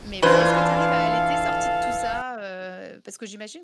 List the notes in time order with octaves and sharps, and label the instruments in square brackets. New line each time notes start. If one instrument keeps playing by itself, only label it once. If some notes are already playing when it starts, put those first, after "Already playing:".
[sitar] E3 D4 F4 [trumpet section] A4 F5 [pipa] B4 C5